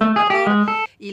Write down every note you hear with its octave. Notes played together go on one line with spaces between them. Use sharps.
A3
G#4
G4
G#3
A4